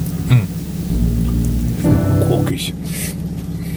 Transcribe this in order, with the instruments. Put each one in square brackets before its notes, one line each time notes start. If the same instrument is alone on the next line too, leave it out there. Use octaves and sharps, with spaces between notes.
[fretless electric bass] A#1
G2 C3 E3 D4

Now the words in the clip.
Hm. Gurkig.